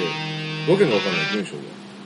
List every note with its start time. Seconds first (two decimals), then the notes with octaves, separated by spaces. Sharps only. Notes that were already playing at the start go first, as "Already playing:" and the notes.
Already playing: D#3
0.91 F#3
1.12 G3